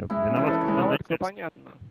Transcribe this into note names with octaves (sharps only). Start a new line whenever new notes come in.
G#3 E4
C#4
E4
E3 A4
B4
C#5
G#3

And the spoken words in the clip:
виноват, да, виноват кто понятно.